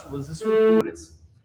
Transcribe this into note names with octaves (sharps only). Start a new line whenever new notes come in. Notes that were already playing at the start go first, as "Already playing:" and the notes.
A3